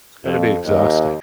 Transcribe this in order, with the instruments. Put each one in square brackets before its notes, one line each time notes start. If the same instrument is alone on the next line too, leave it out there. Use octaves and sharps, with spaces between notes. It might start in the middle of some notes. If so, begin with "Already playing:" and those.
[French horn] F2
[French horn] D#2 [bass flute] D#5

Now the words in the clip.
got to be exhausting.